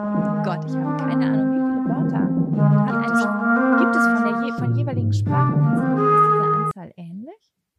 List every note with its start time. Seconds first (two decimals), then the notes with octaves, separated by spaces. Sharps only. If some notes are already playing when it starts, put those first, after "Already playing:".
Already playing: G#3
0.15 D#3
0.66 C4
0.83 D4
1.00 C4
1.86 D#3
2.02 D#3
2.19 F3
2.37 D#3
2.53 D3 G#3
2.71 G#3
2.88 A#3
3.05 A#3
3.22 G#3
3.39 A#3
3.56 C4
3.73 A#3
4.58 A#2
4.92 G#2
5.27 C3 D4
5.49 D3
5.61 A#3
5.73 D#3 C4
5.96 G#4
6.29 G#4